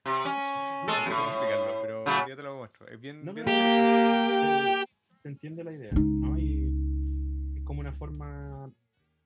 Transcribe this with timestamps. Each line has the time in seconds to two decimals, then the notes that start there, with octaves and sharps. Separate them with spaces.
0.06 C3
0.25 C#4
0.88 G#3 A4
1.06 F#2 A2
2.06 C#3 F#3 A3
3.47 A#3 G4
5.92 C#2 D#4